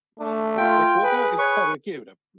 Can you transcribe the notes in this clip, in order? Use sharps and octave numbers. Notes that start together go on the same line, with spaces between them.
A3 D4
F4 G5
G#4 B4
B4 C#5 C#6